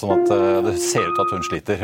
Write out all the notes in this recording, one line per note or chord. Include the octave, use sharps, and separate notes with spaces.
F4
D#6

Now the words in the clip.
sånn at det ser ut til at hun sliter.